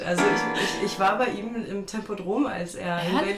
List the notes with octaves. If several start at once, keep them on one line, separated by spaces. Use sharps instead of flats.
E3 A#3 B3 C#4 D4